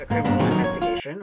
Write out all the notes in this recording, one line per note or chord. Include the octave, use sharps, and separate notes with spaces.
G#2 A#3
G2 A#3 B3 D4
A#2 D#3 F#3 G#3 C4
F#3 D#4 A#4
C#5
F4